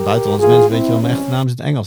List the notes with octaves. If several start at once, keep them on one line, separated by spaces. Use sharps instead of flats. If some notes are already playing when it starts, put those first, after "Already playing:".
Already playing: G4 A#4
E3 A#3 F4 G#4
C4 E4
C3 E3 G3 C4 C#4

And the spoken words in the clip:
buitenlandse mensen, weet je wel, mijn echte naam is in het Engels.